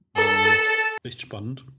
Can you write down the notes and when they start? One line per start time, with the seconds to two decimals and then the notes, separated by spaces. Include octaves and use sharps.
0.17 A4
0.46 A4